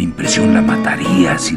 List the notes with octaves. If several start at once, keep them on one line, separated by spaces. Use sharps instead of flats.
A3 D#4 A#4
C#4
C3 E3 C#5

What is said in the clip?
impresión la mataría si